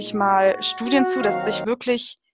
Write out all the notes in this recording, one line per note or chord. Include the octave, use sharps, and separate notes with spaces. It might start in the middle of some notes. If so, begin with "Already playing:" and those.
Already playing: A#2 G#3 D#4
F#4
F#4
D#2 D#3 F#3 C4 D#4 F5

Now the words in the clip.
ich mal, Studien zu, dass sich wirklich